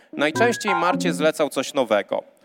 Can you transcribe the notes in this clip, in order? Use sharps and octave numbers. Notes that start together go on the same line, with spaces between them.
D#4
A#2 C4 F#4 B5 G6
G#6
G5 G#5 A#5 C6 F6
F3 C4 C#4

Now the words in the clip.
najczęściej Marcie zlecał coś nowego.